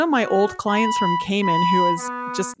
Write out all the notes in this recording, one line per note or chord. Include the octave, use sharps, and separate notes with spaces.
F#4
B5
B5
B3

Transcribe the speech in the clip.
of my old clients from Cayman who is just